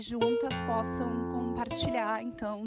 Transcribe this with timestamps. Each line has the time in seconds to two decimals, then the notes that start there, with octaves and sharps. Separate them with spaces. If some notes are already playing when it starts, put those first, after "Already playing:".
0.21 A#4
0.51 F2
1.71 E4